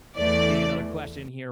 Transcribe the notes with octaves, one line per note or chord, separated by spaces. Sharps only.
E2 E3 A3 D5